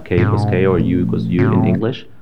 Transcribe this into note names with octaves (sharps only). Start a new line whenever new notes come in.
G#2 B2 G#3 C#4
A#2 F3 A3 C#4
A2 C#3 F#3 A3 C4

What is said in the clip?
K equals K or U equals U in English.